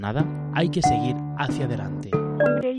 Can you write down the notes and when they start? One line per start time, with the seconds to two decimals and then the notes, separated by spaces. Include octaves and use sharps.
0.19 D2 D3 B3 D4
0.84 D2 D3 B3 D4 F#5
1.49 D2 D3 B3 D4
2.13 D2 D3 F#3 A3 A4
2.40 D5
2.46 B4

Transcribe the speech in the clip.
nada, hay que seguir hacia adelante. Hombre,